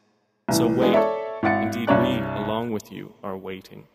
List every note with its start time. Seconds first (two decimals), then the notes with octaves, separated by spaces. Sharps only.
0.49 C2 A2 E3
0.81 E3 G#3 B3 D4 G#4
0.93 A4 C#5 D5 E5
1.43 G#1 E4 F#5 A6 C#7
1.87 C2 G2 E4 C#5 D5 F#6